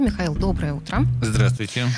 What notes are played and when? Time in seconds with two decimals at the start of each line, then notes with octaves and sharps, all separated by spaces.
0.06 C#2
0.36 D1 C4
0.56 D#3
0.94 D2 B2
1.34 B2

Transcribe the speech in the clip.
Михаил, доброе утро. Здравствуйте.